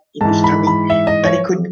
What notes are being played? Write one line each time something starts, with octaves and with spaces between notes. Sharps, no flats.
G#2 E3 A5
B5
B5
E5
D#5
C#5